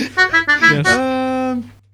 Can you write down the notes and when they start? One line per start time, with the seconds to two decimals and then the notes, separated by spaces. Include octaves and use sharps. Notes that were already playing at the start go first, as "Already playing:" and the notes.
0.18 F#4
0.33 E4
0.48 D4
0.62 E4
0.85 F#4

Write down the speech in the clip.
Yes. Ehm,